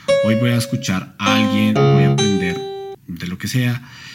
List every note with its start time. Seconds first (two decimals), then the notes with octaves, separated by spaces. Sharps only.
0.09 C#5
1.26 C4
1.76 C#2
2.18 G4